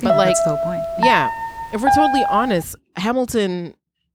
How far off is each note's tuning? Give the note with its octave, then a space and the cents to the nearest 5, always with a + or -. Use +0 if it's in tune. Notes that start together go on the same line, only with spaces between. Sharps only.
E5 +15
A#5 -40
G5 +45